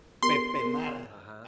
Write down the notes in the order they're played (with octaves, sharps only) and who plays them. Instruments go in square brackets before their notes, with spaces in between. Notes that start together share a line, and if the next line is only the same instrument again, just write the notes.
[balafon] B3 G4 A#4 [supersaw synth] C6
[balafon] B3 G#4 A#4